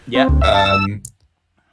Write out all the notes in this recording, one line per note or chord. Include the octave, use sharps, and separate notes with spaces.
C4
D2
E5
A5
E6